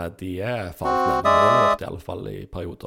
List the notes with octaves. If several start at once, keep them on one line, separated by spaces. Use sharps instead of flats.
C4 F#4
G#3 D5 E5 D#6